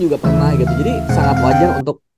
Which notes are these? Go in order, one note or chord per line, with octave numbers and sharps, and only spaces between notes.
D#2 C#3 E3 A3 E5
F5
E2 B2 G#3 C4 F#5
F5
F5
G5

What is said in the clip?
juga pernah gitu. Jadi sangat wajar untuk